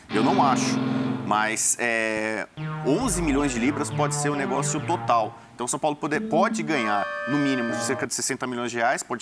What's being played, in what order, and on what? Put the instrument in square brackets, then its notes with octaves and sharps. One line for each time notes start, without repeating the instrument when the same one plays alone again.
[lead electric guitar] A2 C3
[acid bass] D#3
G1
B3
A2
D3
G3
D3
A#2
[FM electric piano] A3
[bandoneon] D5 D#6 G6 [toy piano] C#6
[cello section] A#2 [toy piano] D#4 D#5